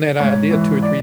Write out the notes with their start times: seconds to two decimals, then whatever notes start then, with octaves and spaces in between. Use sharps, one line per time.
0.20 G#2 C#5
0.51 E3
0.82 D5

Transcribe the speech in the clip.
that idea two or three